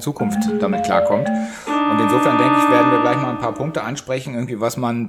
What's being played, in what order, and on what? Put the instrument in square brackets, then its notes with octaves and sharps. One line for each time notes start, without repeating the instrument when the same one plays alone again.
[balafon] G#3
A3
G#4
F5
D5
C#5
A3
[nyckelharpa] D4 D#4